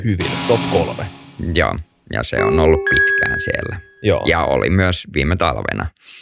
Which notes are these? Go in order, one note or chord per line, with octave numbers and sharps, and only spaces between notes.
F2 C#3
G4
G#6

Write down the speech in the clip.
hyvin, top kolme. Joo, ja se on ollut pitkään siellä. Joo. Ja oli myös viime talvena